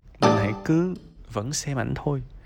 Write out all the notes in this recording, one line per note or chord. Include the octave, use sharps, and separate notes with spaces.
G2 A5 D6